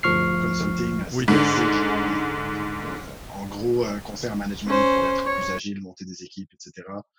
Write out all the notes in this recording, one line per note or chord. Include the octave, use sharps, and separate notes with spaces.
G1 D2 F3 C#6 F6 C7
G#2 D3
C#4 C5
C#5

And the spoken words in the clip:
Consulting, assez Oui. classique, genre en, euh, en gros euh, conseil en management pour être plus agile, monter des équipes, etc.